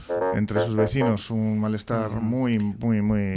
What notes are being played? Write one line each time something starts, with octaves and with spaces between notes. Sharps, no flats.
F2
F#2
F2
F2
F#2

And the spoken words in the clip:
entre sus vecinos un malestar muy, muy, muy...